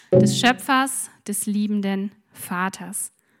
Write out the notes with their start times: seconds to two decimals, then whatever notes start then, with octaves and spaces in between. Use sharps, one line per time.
0.12 G#2 C3 F#3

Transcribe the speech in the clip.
des Schöpfers, des liebenden Vaters.